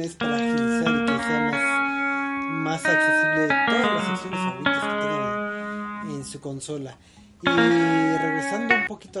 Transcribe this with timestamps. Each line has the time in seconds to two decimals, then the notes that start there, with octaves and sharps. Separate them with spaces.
0.21 A#3
0.87 A#3
1.08 C#4
1.19 A#3
1.53 C#4
2.85 D#4
3.50 C#4
3.68 A#3
3.84 G#3
3.99 F#3
4.33 F#3
4.66 C#4
4.82 G#3
7.47 C#4
7.58 A#3
7.71 C#4
8.71 F#4